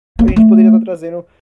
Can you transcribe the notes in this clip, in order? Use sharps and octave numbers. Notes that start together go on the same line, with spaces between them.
A#3
C4
A3